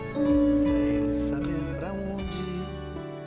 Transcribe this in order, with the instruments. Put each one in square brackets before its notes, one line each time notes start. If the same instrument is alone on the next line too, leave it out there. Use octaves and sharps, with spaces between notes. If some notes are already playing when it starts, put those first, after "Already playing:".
[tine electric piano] D4 C#5